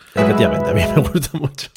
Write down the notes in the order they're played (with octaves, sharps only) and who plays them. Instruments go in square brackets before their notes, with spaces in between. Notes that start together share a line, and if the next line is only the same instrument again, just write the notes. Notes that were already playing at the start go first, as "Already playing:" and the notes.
[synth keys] F#3 G#3 B4 E5